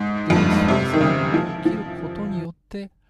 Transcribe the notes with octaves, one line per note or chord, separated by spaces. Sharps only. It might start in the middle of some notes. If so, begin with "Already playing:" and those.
Already playing: G#2
F2
G2
G#2
C3
D#3
C#3
F3
F3